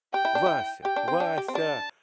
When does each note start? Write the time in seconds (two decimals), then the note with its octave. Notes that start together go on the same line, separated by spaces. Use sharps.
0.14 G4 G5
0.25 E4
0.35 D4
0.46 E4
0.84 G4 G5
0.96 D4
1.08 C4
1.20 D4
1.38 G4
1.48 C4
1.55 D4 A5